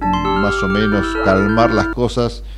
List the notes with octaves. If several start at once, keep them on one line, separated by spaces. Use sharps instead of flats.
D4 A5
C6
G4 E6
F6
G4 F6
D6
G4 F6
G6
E4
E6
A4 F6
F6
E4
G6
E4 F6
F6